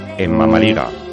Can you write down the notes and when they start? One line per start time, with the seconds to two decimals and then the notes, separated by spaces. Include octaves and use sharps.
0.18 A2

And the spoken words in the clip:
en Mamariga,